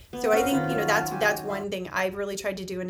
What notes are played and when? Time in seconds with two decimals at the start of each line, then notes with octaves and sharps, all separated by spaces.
0.13 B3
0.33 C4 C#4 D#4 F#4 F5
0.51 D#3 C#4 F4 B5
0.70 F#3
1.11 F#4 G4 G#5
1.49 E5 C6